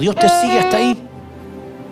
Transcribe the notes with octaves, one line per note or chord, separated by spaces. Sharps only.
F4
F#4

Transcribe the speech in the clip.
Dios te sigue hasta ahí.